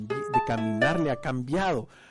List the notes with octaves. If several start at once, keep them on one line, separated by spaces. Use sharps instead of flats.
G#4
A5
E4
D5